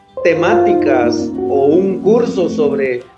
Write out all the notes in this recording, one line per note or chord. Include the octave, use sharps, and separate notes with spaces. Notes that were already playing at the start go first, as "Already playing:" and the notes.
C5
F4
F4
D#4
A#4
A#3
C#4
F#4
C#4
A#3
A#3
F3
C4
A3
C4